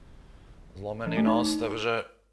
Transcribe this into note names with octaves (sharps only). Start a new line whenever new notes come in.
E3
A3
D#4